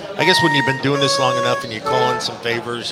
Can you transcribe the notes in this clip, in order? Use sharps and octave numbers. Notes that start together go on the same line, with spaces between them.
A#5
C#5
A4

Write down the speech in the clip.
I guess when you've been doing this long enough and you call in some favors